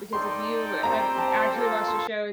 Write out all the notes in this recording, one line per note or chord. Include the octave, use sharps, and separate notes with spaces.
D#4 A4 D5 G5 C6
G3 C4 G4 C5 A#5
A5
A#3 F4 A4
C6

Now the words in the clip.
because if you have actually watched the show,